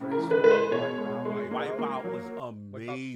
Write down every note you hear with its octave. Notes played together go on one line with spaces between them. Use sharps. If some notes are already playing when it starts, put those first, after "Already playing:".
Already playing: A2 C#3
A#4
E3
B4
G#3 B4
C5
B2 C#5
G#3
G#3
A#3
A#3
F#3